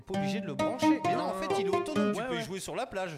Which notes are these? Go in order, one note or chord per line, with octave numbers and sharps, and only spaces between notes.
G3
D#4
D#4
F4
G4
F4
G#3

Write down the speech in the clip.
pas obligé de le brancher. Mais non, Non, en fait, non. il est autonome. Tu Ouais, peux y jouer sur la plage.